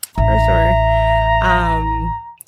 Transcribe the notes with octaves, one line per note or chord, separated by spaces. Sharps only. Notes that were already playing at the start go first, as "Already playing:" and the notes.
A1 E5 A#5